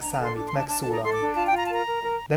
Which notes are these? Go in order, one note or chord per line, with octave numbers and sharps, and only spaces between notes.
D4 A#5
A#5
A4
C6
D4 D6
C6
D4
A5
D4 A5
A4 A5
A#5
A4 C6
D6
D4
F4 A5
G5
F4
A#5
A5
A#4 A#5
A#4
A#4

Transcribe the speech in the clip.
számít megszólalni, de